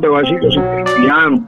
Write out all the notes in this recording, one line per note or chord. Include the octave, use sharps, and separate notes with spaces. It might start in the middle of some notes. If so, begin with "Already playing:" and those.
C4
B1
F#3
D5